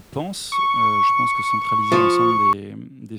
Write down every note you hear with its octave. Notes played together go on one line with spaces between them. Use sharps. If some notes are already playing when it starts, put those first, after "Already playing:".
C#6
F3